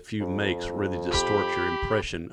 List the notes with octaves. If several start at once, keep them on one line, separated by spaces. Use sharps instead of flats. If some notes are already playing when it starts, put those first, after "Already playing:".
F2
G4 B5